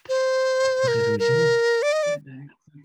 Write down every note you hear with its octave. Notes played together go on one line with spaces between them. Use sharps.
C5
A#4
A#4
D5
D#5
D5